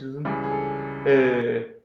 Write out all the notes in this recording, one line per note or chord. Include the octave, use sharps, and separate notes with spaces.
C#2 C#3 E3 G3 G#4
G#4
A4